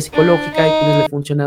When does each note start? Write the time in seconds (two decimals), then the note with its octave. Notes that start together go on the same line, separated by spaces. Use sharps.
0.13 D4
0.54 D#4